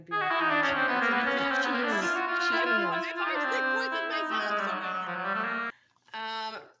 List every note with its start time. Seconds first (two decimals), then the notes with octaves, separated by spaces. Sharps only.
0.12 G#4
0.21 F#4
0.31 E4
0.40 D#4
0.50 D4
0.62 C#4
0.75 C4
0.88 B3
1.01 A#3
1.13 B3
1.26 C#4
1.39 C#4
1.51 C4
1.64 B3
1.74 A#3
1.83 D4
1.92 E4
2.02 F4
2.15 F#4
2.27 F4
2.39 F4
2.53 E4
2.66 F4
2.78 F4
2.91 E4
3.16 F4
3.25 D#4
3.35 D4
3.44 C4
3.92 E4
4.11 D#4
4.30 A3
4.39 G#3
4.49 G#3
4.58 G3
4.67 F#3
4.81 F#3
4.93 F#3
5.06 F3
5.15 F#3
5.24 G3
5.35 A3
5.44 A#3